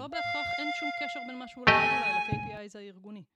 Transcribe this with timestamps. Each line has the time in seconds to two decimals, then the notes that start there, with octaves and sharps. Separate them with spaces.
0.12 F5
1.67 A3 G4 D#5 G#5